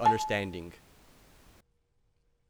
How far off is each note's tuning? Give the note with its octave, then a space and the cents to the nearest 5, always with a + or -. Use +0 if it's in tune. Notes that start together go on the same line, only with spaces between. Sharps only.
A5 -35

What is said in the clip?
understanding?